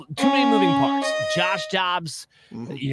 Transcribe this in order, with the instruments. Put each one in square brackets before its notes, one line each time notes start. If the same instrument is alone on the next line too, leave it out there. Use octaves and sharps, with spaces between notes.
[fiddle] C#4
D#5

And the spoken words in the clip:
too many moving parts. Josh Dobbs mm-hmm.